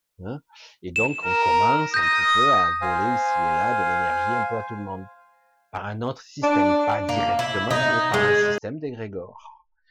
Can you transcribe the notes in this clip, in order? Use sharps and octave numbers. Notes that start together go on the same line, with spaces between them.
E7
A#4
D#6 G6 A#6
C5 F5 G#5
D4
A#3
E4
D#4
G#3